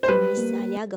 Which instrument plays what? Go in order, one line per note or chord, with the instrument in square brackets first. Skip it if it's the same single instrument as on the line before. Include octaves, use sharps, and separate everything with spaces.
[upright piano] C5
[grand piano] G3 [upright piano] B4
[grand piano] A#3